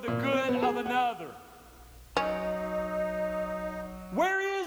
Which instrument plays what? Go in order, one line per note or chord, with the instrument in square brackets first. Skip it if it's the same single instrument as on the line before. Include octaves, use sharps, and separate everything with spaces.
[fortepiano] A#2
C4
B3
G#4
F#5
[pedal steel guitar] F#3 [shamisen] C#4 [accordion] D#4 [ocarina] D#5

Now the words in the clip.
the good of another. Where